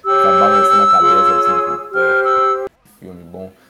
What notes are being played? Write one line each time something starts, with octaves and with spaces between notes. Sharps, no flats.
G4 C#5 E6
F4 G#4 C#5
G4 C5 F6
E6